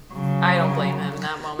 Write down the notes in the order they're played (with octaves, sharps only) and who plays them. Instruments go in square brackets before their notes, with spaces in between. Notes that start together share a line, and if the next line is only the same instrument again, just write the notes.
[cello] C#3 F#3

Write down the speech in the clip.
I don't blame him in that moment.